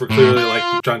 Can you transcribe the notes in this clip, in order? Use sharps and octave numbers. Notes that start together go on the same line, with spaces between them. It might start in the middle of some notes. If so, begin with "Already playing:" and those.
A2
F4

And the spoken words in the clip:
where clearly like john